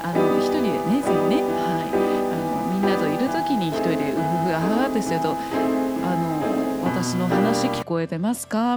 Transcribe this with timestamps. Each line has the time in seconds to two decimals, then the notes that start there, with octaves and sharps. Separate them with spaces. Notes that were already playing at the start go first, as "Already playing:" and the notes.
Already playing: E3
0.13 G3 B3 D#4 G4
0.58 E3
1.03 G3 B3 D#4 G4
1.48 E3
1.93 G3 B3 D#4 G4
2.37 E3
2.83 G3 B3 D#4 G4
3.27 E3
3.72 A3 C4 D#4 G#4
4.17 E3
4.61 A3 C4 D#4 G#4
5.06 E3
5.51 A3 C4 D#4 G#4
5.96 E3
6.41 A3 C4 D#4 G#4
6.86 B2
7.30 G3 A#3 D4 G4